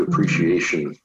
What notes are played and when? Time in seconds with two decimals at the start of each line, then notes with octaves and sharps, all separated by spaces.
0.08 F3
0.10 E3
0.13 D3